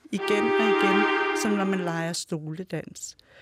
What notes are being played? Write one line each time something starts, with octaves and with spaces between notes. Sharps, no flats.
D#4 F4 G4 G#4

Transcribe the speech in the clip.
Igen og igen, som når man leger stoledans.